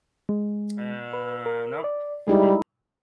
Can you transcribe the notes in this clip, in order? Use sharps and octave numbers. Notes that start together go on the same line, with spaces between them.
G#3
B4
A#4
D5
G3 G#3 D#4 E4 G#4